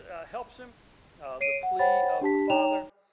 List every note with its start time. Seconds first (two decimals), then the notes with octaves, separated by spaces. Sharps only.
1.40 C#5 C7 D7 D#7
1.63 F#5
1.79 C5 C#5 F#5 G5 B5 A6
2.21 D4 G4 A5 B6
2.50 D#4 C#5 G5 A#5 E7 F7